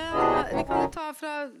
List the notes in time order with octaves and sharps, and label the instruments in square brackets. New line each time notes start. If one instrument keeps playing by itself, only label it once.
[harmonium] C3 F#3 B3 D4 G#4 D#5
A2 C3 E3 F#3
F#2 D3 F#3 C#4 D#4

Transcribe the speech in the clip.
vi kan jo ta fra